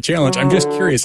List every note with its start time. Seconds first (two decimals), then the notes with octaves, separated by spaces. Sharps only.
0.23 F#3
0.52 D3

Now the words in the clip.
challenge. I'm just curious